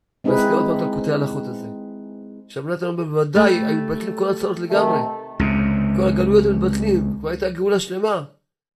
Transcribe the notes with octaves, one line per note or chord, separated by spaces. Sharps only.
G#3 C4 D#4 E4 G#4 B4
G3 A3
C3 D#3 A3
C#2 C3